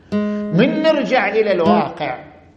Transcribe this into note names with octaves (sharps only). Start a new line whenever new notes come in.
G#3
G#3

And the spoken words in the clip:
من نرجع إلى الواقع